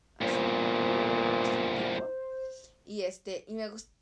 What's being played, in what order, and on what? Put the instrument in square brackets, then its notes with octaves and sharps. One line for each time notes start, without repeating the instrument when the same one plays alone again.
[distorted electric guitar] E2 G2 [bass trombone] A#2 [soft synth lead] C5